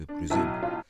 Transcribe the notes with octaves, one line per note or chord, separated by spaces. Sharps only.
D4
B1 A2 F#3 E4
F4